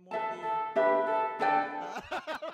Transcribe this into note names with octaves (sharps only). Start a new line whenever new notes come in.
A4 B4 E5 A5
A4
D4 G4 B4 E5
A4
D4 A4 B4 D5 G5